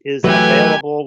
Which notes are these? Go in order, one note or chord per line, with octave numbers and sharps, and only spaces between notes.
E3 F#3 A3 G4 B4 G#5